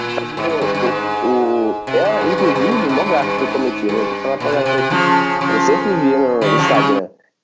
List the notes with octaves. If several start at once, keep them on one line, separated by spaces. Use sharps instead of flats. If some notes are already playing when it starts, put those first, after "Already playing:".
Already playing: A#2
G#2
G#2
G2
G2
G#2
C3
G#2
G2
G2
G2
G#2
G#2
G#2
G2
G#2
G2
A#2
C3
C3
C3
C#3 F3
C#3 F3
D#3 G3
C#3 F3
D#3
C#3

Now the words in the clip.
Não sabia. O, o, o, é, inclusive, o maior gráfico que eu cometi, né? Vou falar pra galera aqui. Eu sempre via no Instagram.